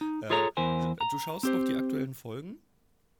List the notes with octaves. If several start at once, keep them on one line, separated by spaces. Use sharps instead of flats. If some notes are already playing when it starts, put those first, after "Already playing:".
D#4
F4 G#4 A4 C#5 A#5
E2 E3 A#4 C5 G#5
A#5
C4 G4 C5